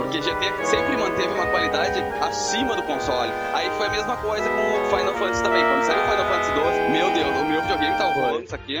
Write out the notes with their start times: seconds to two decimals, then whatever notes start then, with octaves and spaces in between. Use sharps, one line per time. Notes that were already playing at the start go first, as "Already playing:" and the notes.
Already playing: G#2 D#3 G3
0.21 B4
0.58 G#2 E3 G#3 B3 C#5
0.96 C#5
1.34 C#3 G#3 B3 D#5
1.71 G5
2.09 G#2 G3 A#3 G#5
2.47 G5
2.85 A#2 G#3 B3 G5
3.60 G#2 D#3 G#3
4.35 B2 G#3 B3 E5
4.74 C#5
5.11 A#2 A#3
5.49 E5
5.87 B2 G#3 B3 G5
6.25 E5
6.62 G#2 E3 G#3 B3 G5
7.37 G#2 D#3 A#3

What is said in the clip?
porque GT sempre manteve uma qualidade acima do console. Aí foi a mesma coisa com o Final Fantasy também. Quando saiu o Final Fantasy 12, meu Deus, o meu videogame tava Foi. rolando isso aqui.